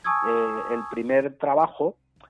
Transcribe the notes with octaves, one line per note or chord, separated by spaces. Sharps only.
G#5 A5 C#6 D#6 E6 G#6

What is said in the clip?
eh, el primer trabajo